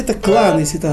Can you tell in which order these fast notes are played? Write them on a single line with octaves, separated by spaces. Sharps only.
A3 C#5 D4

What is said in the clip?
это клан, если это